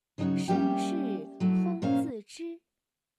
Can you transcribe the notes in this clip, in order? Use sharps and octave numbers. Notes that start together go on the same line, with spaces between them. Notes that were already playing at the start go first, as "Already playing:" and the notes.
C#3 F#3 D#4 F4 F#4
G3 A#3 C#4 G4 E5 G5
F#3 A3 E4
A#2 A#3 C#4 C5 F5